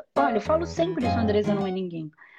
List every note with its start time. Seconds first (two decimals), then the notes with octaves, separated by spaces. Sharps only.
0.16 B3 A4 C#5 F5
0.45 E2
0.77 E3
1.01 F#2 A2 C4 D#5 F5 G#5
1.44 D#3 G#3 E4
1.61 F#5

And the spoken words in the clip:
olha, eu falo sempre isso, Andresa não é ninguém.